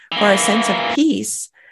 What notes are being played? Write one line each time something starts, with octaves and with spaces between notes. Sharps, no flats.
E3 A#3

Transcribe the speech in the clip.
for our sense of peace